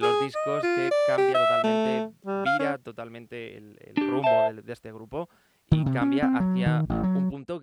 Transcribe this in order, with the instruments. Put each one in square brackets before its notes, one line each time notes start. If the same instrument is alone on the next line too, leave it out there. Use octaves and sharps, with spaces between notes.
[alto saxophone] G#4
D#5
F4
D5
G4
E5
A3
G3
F5
C#4
[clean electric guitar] D4 G4
[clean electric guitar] C5 A5 [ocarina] E5
[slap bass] D#3
C3
C#4
C4
F#3
D#3
A1
F#3